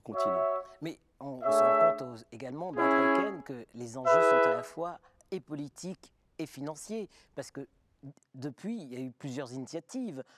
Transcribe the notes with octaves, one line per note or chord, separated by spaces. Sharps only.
F#4 C#5 E5
A3 D4 G#4 C#5 E5
C#4 E4 G#4
E4 G#4 B4 E5